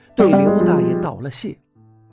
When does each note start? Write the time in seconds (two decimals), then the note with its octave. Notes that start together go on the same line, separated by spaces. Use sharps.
0.19 G3
0.33 G3
0.47 G#3
0.60 F3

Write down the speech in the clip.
对刘大爷道了谢。